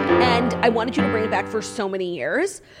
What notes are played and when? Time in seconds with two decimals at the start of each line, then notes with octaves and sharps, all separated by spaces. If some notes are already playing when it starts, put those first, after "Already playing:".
Already playing: G2 G3
0.09 F2 F3
0.23 F2
0.98 G2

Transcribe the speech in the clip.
And I wanted you to bring it back for so many years.